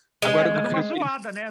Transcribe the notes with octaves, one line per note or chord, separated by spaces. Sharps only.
G#3